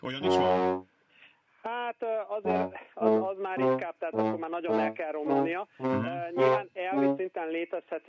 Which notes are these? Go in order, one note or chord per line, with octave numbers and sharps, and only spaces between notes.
F#2 F#3
F#2 F#3
A2 A3
C3 C4
A2 A3
A2 A3
C#3 C#4
C3 C4
C3 C4
C#3 C#4